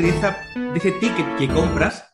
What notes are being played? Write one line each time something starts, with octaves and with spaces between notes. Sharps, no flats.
A1 F#2 D#3 A3 C#6 E7
A5
B3
C#5
A#3 C#4 E4 A4
B1 E2 G3 A3 E4 F6